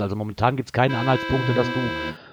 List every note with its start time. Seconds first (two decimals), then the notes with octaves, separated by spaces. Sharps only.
0.88 E4 C5
1.29 B2
1.84 D#2